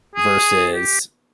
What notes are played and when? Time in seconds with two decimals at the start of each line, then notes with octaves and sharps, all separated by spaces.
0.16 G#4
0.74 G4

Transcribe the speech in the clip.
versus